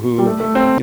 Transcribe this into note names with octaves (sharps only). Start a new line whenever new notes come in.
G3
A3
A3
C4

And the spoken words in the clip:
who, you